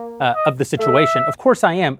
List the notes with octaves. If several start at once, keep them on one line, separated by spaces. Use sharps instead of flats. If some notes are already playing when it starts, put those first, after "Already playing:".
Already playing: A#3
D#5
A3 E5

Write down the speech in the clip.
uh, of the situation. Of course I am.